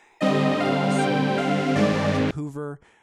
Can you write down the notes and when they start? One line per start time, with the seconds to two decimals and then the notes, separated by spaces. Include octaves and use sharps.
0.21 D3 G3 C4 D#5
0.60 F5
0.99 G5
1.38 F5
1.75 G2 D#3 G#3 C4 D5